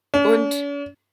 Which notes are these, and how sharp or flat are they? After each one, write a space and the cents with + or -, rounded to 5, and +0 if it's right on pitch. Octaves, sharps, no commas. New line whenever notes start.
C#4 +45